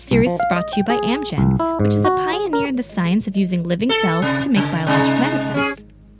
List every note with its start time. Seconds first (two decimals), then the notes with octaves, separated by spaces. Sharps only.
0.11 C2
0.26 F3
0.40 F5
0.56 D#5
0.73 G5
0.90 G#4
1.38 C2
1.60 E4
1.80 G#2
2.05 F#4
2.33 G#4
2.53 A#4
3.89 A4
4.22 C3
4.56 C#3
4.87 C3 G#3 D#4
5.54 C#4 G#4